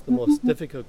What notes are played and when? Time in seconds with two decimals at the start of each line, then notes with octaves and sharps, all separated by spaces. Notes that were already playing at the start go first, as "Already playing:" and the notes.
0.09 B3
0.26 D4
0.43 B3